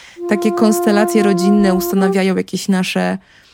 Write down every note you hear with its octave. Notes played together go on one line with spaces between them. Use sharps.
F4
G4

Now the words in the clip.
takie konstelacje rodzinne ustanawiają jakieś nasze